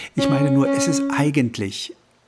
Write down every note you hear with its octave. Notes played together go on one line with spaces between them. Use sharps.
C#4
C#4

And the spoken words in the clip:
Ich meine nur, es ist eigentlich,